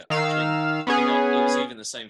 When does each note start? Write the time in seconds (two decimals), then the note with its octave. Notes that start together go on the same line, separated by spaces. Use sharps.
0.10 D#3 F5 E6
0.87 B3 C#4 G#4